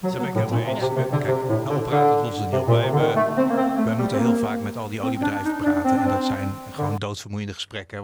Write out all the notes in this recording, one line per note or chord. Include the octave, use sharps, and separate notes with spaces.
F#3
F#3
A2
A#2
C3
C3
C3
D3
C3
A2
D3
D3
C3
A#2
C3
D3
D#3
A3
C4
A#3
C4
A3
G3
C4
A#3
C4
D4
D#4
D4
C4
D4
C4
D3